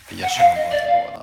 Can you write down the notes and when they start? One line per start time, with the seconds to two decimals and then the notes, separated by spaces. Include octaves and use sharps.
0.23 F#5
0.38 F5
0.55 D#5
0.71 D5
0.86 F5